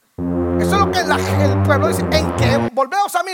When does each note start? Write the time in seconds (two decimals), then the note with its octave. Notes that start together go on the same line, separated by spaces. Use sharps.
0.18 F2
0.73 F#2
1.28 G2
1.83 F#2
1.97 F2
2.11 E2
2.24 F2
2.39 A#2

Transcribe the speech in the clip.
Eso es lo que el pueblo dice, ¿en qué volveos a mí?